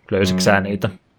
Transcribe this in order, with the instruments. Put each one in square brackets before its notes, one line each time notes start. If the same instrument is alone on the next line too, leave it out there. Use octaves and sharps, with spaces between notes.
[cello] F#2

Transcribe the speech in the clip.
Löysitkö niitä?